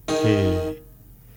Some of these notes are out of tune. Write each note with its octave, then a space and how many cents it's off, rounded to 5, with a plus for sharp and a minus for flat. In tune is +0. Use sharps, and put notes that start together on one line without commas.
D#3 +0 D#4 +25 G#4 +10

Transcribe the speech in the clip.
eh,